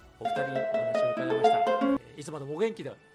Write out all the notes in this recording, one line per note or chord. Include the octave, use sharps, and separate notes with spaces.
F5
C5
E5
E5
D#5
E4
A4
F5
C5
C#4